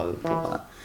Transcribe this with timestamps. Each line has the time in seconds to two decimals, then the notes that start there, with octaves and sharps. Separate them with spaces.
0.24 E3